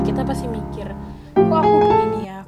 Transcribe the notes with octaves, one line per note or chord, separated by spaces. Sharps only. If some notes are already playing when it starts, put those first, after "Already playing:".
Already playing: C#2 C#3 F3 G4
A2 F3 G4 G5
G#4 G#5
G#5
A4 A5